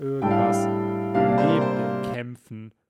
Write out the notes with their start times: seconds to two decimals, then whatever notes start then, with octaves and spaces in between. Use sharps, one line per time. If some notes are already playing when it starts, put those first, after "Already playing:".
0.22 A2 G3 D4 A4 G5
0.31 F5
0.38 G5
1.14 C3 G3 A#3 D4 G4 F5
1.26 D5
1.38 C5
1.49 A#4
1.61 C5